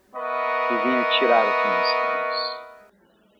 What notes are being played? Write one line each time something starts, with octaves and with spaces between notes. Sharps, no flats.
B3 A#4 B4 D#5 E5 C#6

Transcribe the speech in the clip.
que venha tirar o que nós temos.